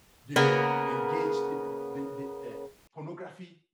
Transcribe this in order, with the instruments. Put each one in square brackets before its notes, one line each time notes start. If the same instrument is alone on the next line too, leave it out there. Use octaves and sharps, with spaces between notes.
[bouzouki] C#3 A#3 B3 A#4